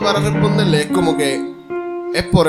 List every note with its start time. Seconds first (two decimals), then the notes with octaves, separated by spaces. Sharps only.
0.01 G#3 D#4 A4 B4 C5
0.16 D3
0.33 D#3 G3 A#3 D4 G4 A#4
0.90 C#4 F4
1.70 F4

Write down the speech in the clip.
para responderle es como que es por